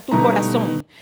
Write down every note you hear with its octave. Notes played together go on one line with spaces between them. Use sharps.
B2 D3 G3 A3 D#4 A#5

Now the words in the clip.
tu corazón.